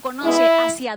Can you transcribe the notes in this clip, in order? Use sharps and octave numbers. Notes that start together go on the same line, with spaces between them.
B2 G#3 B3 E4